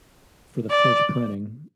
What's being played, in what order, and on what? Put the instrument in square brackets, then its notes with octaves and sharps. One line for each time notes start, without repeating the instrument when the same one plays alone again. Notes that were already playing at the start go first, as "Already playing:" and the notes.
[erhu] D5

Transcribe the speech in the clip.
for the first printing.